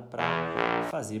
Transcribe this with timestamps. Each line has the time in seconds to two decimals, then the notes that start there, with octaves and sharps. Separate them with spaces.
0.19 E2
0.55 A#1